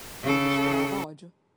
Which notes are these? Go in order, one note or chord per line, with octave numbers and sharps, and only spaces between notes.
C#3 A4